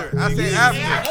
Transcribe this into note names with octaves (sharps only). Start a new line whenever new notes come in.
C3 E3 G#4